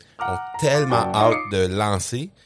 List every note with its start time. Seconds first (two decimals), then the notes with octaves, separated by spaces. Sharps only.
0.19 F#5 A#5 D6 F6
0.54 A#5
0.74 F4 D6 A6
0.90 F#1 F#2 F#4 D5 G5 A5
1.19 D#4 F4 C#5 D#5 F5
1.31 D6 D#6 C7 C#7